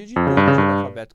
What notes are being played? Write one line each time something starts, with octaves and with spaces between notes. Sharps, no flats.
F2
C#3
G2
C#3
G2